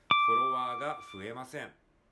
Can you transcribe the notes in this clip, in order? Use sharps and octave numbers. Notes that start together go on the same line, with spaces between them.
D6